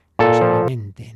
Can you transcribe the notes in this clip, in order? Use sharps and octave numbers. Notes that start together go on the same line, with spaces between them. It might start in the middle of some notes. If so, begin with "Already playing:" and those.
A#2 A4
F3